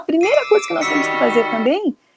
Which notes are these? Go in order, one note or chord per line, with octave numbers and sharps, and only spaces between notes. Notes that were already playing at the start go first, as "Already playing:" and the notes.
D6 E6 C7 D#7
D#3 G3 F#4 E6 B6 C#7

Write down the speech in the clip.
primeira coisa que nós temos que fazer também